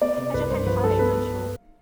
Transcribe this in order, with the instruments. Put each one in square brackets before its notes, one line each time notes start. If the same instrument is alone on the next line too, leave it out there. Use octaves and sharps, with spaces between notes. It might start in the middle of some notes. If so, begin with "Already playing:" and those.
[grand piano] B3 D5
C3
C2 B4
G2 C5
F3 B4
G2 A4
B3 B4